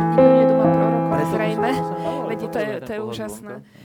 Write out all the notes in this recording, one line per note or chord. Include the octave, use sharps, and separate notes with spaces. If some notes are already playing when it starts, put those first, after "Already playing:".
Already playing: E3 A3
C4
E3
E4
G#4
E4